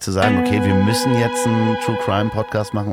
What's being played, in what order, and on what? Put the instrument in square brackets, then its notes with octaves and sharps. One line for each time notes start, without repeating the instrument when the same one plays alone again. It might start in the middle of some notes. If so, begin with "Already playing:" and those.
[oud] B3 [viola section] B4 G#5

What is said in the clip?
zu sagen, okay, wir müssen jetzt einen True Crime Podcast machen